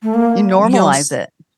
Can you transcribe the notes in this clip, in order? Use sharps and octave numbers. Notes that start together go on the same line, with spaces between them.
A3
A#3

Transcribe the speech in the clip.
you normalize it.